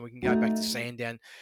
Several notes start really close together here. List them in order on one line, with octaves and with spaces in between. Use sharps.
F#4 D#4 A3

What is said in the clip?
We can go back to Sandown